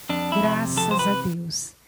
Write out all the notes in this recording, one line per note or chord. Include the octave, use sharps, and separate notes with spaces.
F2 D4
E4
C3
F2 A4
C5
B4